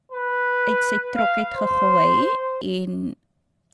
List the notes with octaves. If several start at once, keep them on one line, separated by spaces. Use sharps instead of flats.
B4
F5
C5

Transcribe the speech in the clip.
uit sy trok het gegooi en